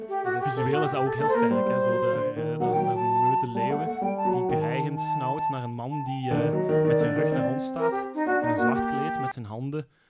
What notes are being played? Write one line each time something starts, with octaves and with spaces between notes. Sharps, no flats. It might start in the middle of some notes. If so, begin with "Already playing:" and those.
Already playing: A3
G4
F#4
G4
A4
F#4
G4
G4
A4
A3 A4
C5
A#3 A#4
G3 C5
G3
F#3
D3
D#3
F#3 F#5
D#3
G5
F#3
G5
A5
G3 A5
A3 F#5
A3 F#5
G3 G5
A5
F#3
F#5
D#3 G5
A5
A5
A5
A5
G5
G5
D3
D#3
F#3 D#5
D#3 D#5
D#3 D5
D3
D#3
C4
A#4
G4
D#4
D4 F#4
D4 D#4
A#3 F#4
G4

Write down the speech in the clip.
visueel is dat eh, ook heel sterk. Hè? Zo, daar, eh, is, dat is een meute leeuwen die dreigend snauwt naar een man die eh, met zijn rug naar ons staat, in een zwart kleed, met zijn handen